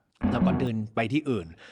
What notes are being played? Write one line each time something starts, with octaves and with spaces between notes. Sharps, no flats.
F#2 G#3 B3
F#3 A#3